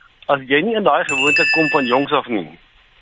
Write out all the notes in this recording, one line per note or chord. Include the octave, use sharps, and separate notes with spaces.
E7
F7
E7
A6